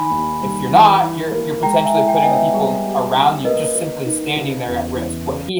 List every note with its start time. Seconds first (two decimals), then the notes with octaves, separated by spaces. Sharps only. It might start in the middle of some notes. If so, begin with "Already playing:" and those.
Already playing: D#3 G#5 B5
0.10 D#2
0.41 G3
0.71 E3
1.01 E4
1.32 A#3
1.63 G#3 G5 A#5
1.85 E5 G#5
1.93 E4
2.08 G5
2.15 G#5
2.22 B3 D#5 G5
2.30 C#5 E5
2.53 G3 G#4
2.84 G4
3.14 C#4
3.44 A#3 B4 D#5
3.75 A#4
4.05 D#4
4.36 C#3
4.67 E2
4.96 E3
5.27 C#3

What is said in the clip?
if you're not, you're you're potentially putting the people around you just simply standing there at risk. What he